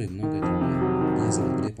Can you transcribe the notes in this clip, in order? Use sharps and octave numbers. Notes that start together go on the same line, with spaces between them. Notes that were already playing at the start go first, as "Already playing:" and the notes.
D#3
F2
C3
F#3
D#3
F2
C3